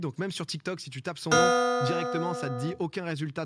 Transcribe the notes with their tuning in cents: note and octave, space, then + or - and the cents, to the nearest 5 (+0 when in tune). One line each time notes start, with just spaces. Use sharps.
B3 +0 F5 +25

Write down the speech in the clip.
Donc même sur TikTok, si tu tapes son nom directement, ça te dit aucun résultat